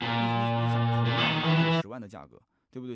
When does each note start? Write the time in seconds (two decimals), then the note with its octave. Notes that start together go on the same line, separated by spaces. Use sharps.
0.02 A#2
1.05 A#2
1.18 D#3
1.31 D#3
1.44 E3
1.56 E3